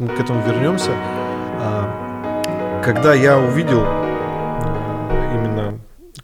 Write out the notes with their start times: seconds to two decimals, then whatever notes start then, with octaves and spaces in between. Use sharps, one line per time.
0.08 B3 F#4 A#4
0.33 D#4
0.45 F#4
0.57 F#3
0.81 G#2 F#4 A#4
1.05 B3
1.16 G#4 B4
1.29 D#4
1.52 F#3 G#4
1.76 G#2
2.00 B3
2.24 D#4 G#4
2.48 F#3
2.59 G#4 B4
2.71 G#2
2.95 D#4 D5 F5
3.19 D#3
3.31 B4 D#5
3.43 A#3
3.67 D#3 A#4 D5
3.85 G#4 B4
3.90 D#4
4.03 F#4 A#4
4.14 D#3
4.20 G#4
4.39 A#3 G#4
4.62 D#3
4.75 G#4
4.86 D#4
5.10 D#3 F#4 A#4
5.33 A#3